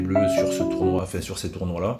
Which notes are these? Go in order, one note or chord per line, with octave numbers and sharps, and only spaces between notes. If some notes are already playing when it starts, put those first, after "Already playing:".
Already playing: C#3
E5
F#3 D5
E4
C#3 F#4